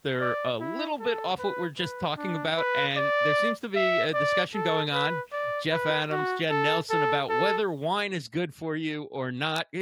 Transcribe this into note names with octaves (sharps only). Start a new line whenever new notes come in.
D5
E4
A4
B4
B4
D4
B4
D5
E5
D5
A4
B4
D5
B4
F#4
A4
A4
A4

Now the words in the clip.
they're a little bit off what we're just talking about. And there seems to be a discussion going on. Jeff Adams, Jen Nelson, about whether wine is good for you or not.